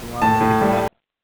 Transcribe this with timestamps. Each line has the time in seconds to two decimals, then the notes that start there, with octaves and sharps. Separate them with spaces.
0.22 A2 A5
0.41 A2
0.61 G3